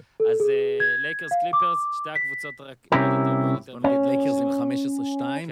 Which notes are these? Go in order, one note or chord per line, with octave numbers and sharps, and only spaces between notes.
A4
G#4
G#6
F5
D6
B6
C3 G3 C#4 E4 G4 A#4
C#4